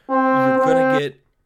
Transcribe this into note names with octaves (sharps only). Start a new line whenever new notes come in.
C4
C4